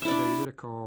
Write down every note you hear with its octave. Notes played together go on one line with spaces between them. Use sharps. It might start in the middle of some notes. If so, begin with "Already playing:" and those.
D4 E4 D5 E5